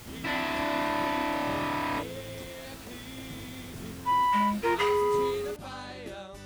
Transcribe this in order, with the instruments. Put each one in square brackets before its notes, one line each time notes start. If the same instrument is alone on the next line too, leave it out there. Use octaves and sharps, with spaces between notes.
[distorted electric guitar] D4 E4
[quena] B5
[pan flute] G#3
[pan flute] F4 [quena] A#4
[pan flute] G#4 [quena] B5